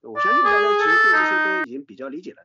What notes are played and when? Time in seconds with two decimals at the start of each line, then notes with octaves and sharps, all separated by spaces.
0.16 D5
0.44 G#4
0.81 A4
1.13 D#4